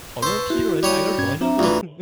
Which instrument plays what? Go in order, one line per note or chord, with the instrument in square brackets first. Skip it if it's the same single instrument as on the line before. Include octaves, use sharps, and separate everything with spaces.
[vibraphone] B4 C#6 E6 [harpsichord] C5 A5 [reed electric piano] C6
[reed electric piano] E4 [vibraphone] F#4
[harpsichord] G3 C#5 D#6
[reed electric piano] G2 C#4 G#6
[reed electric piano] C4 [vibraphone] D4 E5 A#5
[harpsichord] D2 E3 [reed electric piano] F4